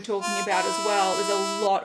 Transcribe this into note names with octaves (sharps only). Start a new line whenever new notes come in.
F4
E4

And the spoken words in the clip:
talking about as well, there's a lot